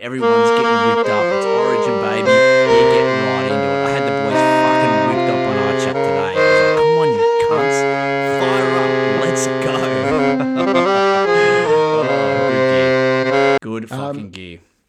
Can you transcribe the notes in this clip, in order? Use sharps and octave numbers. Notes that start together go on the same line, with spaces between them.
A#3 A#4
A#3
A#3
G#3 C5
F3
G3
A#4
G#3
G3
C3 C5
A#4
C5
C#3
C3 D#4
F4
G#4
C#3 A#4
D#3 C5
A#4
A#4
D#3
C#3 G#4
G#4
C3
C#3 C4
D#3
C#3
F3
G3
F3
G3 G4
F3 G#4
D#3 A#4
C3
C#3 C5
C3
C3
C#3